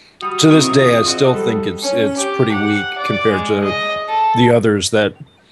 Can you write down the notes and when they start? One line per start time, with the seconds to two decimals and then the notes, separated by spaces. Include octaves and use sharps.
0.22 G3 F#4 D#6
0.51 D#3 A#3 C4 E4 C#6
0.76 F4 G#4 D5
1.05 C4 F#4 D#5
1.34 G3 A4
1.83 C#4
2.18 G4
2.52 F#5
2.98 D5
3.29 G#3
3.64 D#5
4.08 A4